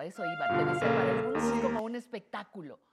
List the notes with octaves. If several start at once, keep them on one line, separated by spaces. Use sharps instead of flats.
F5
G2 B2 D3 F4
A#1 C#3 A#3 A4
D#2 A#3 A#4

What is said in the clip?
A eso iba. Te decía, para algunos Sí. es como un espectáculo.